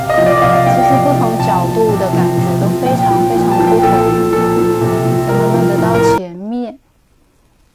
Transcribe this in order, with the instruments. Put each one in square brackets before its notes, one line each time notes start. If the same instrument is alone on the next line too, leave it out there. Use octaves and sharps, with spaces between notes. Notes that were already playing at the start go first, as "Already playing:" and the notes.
Already playing: [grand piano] C3 F5
D#5
F3
D5
C3 F5
F3 G5
C3
F3
C3 A5
F3
C3
F3
C3
F3
A#2 G5
F3
A#2 G5
A5
F3
G5
A#2 A4
F3
A#2 A4
F3
C3
F3
C3 A#4
F3
A2 A#4
A#4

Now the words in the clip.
其实不同角度的感觉都非常非常的不同。再慢慢的到前面，